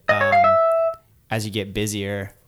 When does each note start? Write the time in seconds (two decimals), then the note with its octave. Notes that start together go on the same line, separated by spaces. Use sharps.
0.09 D#5
0.21 C#5
0.32 F5
0.44 E5